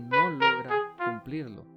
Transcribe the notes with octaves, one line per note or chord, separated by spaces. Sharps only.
B4
A#4
G#4
F4